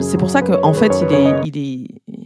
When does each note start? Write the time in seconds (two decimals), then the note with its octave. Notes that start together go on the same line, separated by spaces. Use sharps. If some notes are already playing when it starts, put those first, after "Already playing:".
Already playing: F#2 C#3 G#4
0.18 F#3
0.42 F#2 B4
0.54 C#5
0.65 D#3 G#4
0.77 B4
0.90 F#2 C#5
1.02 B4
1.13 C#3 C#5
1.25 D#5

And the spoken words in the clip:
C'est pour ça qu'en fait, il est, il est,